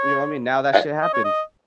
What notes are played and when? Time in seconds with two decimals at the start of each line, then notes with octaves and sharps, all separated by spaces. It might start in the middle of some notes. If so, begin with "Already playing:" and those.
Already playing: C#5
1.02 D#5
1.13 C#5
1.24 D#5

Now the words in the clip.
You know what I mean? Now that Uh, shit happens.